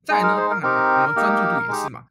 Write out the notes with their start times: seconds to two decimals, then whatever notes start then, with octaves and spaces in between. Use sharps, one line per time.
0.10 G#3 D#4 G#4
0.23 A#4
0.37 G#4 C5
0.51 A#4
0.63 C4 D#4 G4 A#4
1.16 A#3 D#4 G4
1.68 G#3 D#4 G4